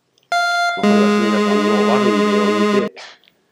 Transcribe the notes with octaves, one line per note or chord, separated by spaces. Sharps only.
F5
G#3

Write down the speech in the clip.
まあ、これは信者さんの悪い例を見て